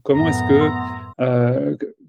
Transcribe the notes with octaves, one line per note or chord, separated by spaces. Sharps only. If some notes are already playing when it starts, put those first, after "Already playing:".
F#2 A2 B3 A#5
C6 E6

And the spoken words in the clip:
Comment est-ce que, euh,